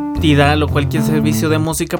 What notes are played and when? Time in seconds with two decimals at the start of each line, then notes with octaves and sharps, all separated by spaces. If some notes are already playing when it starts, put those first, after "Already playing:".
Already playing: D4
0.18 F2
0.44 F2
0.71 C3
0.97 A3
1.23 A2
1.49 A2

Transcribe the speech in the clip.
Tidal o cualquier servicio de música.